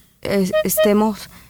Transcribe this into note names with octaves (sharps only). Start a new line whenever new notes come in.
D#5
D#5